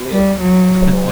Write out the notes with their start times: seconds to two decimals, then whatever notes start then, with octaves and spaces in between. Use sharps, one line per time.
0.11 G3
0.40 F#3